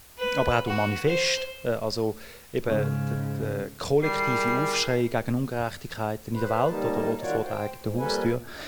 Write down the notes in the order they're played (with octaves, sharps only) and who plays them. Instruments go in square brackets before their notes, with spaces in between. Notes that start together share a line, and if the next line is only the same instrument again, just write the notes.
[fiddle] B4
F#4
C5
[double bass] G#2 C#3
[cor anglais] G3 [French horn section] E4 G#4 A#4 [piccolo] C7
[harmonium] B4 C5
D#2 G3 A#3 D#4 A5
D#3 G3 F4 F#4 C#5 D5
C5 G5
G#2
F2 G3 A#3 A4 B4 G#5